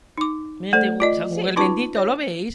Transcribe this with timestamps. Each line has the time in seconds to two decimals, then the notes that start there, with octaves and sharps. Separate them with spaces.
0.18 D#4 D6
0.73 A3 A4 C5 D5
1.00 F4 D5 D#5
1.56 C#4 D#4 F4 B4 A5 C#6
1.97 C#5